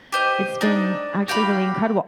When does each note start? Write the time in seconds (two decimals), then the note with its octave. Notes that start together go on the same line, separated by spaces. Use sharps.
0.12 G4 C5 D#5
0.61 D4 D#4
1.28 F#4 G4 F5 B5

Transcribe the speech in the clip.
It's been actually really incredible.